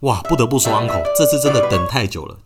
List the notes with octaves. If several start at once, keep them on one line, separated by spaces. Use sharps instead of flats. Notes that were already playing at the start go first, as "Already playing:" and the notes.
E5
B2 G3 B3 E4 E5
E5
D5
B2 G3 B3 E4 D5
B4
C#5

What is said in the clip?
哇，不得不说，Uncle 这次真的等太久了。